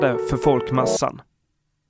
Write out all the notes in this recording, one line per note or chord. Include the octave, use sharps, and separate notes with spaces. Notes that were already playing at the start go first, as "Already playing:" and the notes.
Already playing: F#4 A#4
A4
A4
D#3 F#3 A3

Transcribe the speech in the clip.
det för folkmassan.